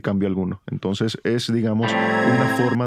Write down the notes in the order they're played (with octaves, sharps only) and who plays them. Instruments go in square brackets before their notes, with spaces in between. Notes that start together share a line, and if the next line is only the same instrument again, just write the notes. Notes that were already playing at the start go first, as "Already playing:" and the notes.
[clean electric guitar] A2 F3 G3 [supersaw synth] C4 A#5 G#6